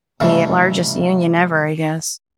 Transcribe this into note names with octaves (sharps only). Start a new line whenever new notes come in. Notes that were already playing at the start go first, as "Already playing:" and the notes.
C2 G#2 C#3 E3 F3 A3